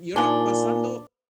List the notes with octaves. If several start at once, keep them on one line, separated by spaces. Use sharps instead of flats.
A#2 F3 D4 D#4 G#5 G7